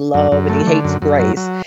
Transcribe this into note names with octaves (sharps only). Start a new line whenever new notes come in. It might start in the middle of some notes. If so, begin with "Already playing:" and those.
F#2
F#2
A3
D3
F#2
F#2
F#3
F#3